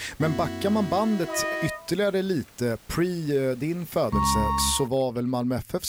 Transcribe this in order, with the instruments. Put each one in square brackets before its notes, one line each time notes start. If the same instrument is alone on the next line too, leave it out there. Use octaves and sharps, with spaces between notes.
[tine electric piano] F#2 A#3 C4 [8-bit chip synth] E4 F#4
[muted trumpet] D#5 [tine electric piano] E5 B5
[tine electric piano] C#2 [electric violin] A#5 [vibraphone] C#6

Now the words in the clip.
Men backar man bandet ytterligare lite pre eh, din födelse så var väl Malmö FFs